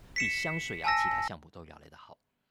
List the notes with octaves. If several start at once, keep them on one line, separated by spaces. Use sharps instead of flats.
B6 C#7 E7
G#5 A5 E6 A#6